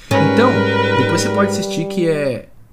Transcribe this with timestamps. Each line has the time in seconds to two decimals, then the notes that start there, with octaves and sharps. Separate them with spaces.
0.11 G#2 G3 C#4 A#4 B4